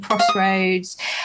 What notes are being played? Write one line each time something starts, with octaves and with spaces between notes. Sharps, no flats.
C#6
F5
D#6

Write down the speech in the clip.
crossroads.